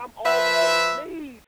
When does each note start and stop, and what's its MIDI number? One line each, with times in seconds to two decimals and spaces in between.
0.25 1.01 53
0.25 1.01 71
0.25 1.01 76